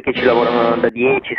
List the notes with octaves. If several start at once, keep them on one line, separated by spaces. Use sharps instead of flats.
F2 B3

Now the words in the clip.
che ci lavorano da 10